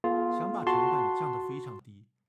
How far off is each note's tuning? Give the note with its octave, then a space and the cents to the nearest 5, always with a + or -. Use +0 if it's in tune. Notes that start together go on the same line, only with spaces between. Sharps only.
B3 -40 F4 +0 G#4 +45
F#4 +0 A5 +0 C6 +0